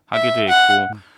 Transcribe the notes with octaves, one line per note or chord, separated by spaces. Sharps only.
E5
F#5